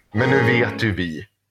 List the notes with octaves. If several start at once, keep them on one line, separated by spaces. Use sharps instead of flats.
G#2 F3 A3 C#4 G#4 A#4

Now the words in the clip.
Men nu vet ju vi